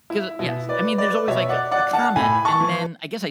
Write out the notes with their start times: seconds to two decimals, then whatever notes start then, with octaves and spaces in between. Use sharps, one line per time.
0.10 E4
0.39 B2 E4
0.69 B4 D5
0.98 B4 D5
1.28 B2 C#5 E5
1.49 D5 F#5
1.71 D5 F#5
1.93 F#5 A5
2.16 A2 G#5 B5
2.45 A5 C#6
2.60 E3